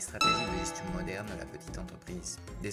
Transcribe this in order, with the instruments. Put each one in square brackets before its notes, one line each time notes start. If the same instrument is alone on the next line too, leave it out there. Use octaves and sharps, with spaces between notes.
[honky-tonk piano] E3 D4 [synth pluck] E6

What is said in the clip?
stratégies de gestion moderne de la petite entreprise, des